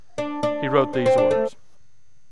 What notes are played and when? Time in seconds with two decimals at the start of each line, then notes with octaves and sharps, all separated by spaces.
0.18 D4
0.43 D4
0.93 C4
1.06 C4
1.18 D4
1.31 A3